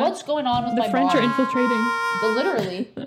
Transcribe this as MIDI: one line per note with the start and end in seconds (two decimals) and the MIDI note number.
0.60 1.01 77
1.07 1.47 61
1.07 2.32 84
1.55 2.57 70